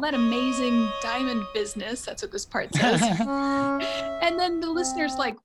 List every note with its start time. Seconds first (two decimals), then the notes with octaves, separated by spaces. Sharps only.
0.11 C#5 D#5
3.24 C#4
3.80 E5
4.74 C4